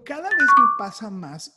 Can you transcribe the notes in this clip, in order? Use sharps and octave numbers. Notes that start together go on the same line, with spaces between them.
A6
F#6
C#6
D6